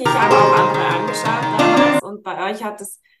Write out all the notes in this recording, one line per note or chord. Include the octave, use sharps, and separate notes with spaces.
D#3 G4 A#4
G#3
G#4 C5
D#3
D#3
D#3
D#3
G#3
D#3
D#3
D#3 D4 F4
C4 D4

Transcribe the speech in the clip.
Ich habe auch andere angeschaut damals und bei euch hat das